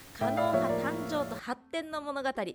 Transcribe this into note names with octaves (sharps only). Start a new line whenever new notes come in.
A2 E5 G5
D5 F5
F3 A#3 C#5 E5
A#4 D5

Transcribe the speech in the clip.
加納派誕生と発展の物語。